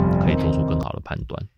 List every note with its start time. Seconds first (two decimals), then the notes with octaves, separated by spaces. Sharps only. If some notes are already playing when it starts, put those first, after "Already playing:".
Already playing: G1 F2 C3 G3
0.26 D#3 C4 D#4